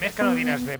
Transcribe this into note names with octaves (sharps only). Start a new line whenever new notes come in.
B3